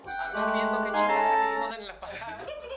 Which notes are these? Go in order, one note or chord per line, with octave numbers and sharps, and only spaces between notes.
F#5 G5
G#3 A3 G4 F#6
G#3 D#4 F5 G#5 C6 F6
C#4 A4 A5 A#5